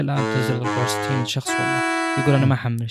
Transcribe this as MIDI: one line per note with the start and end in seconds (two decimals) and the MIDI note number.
0.14 0.54 45
0.63 1.22 44
1.47 2.45 64
1.47 2.45 66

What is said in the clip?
الآن تنزل 64 لشخص والله. يقول أنا ما أحمل